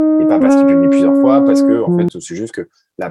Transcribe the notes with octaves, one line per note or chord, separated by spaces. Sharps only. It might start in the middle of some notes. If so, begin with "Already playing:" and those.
Already playing: D#4
C4
C#4
F3